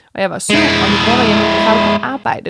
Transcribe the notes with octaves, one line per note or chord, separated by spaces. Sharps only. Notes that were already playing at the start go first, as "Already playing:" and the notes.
G#3 E4